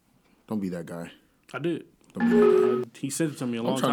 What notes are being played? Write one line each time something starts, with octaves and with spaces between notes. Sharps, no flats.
A#3
G#4
F#4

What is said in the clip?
Don't be that guy. I did. Don't be that guy. I, he sent it to me a long I'm trying.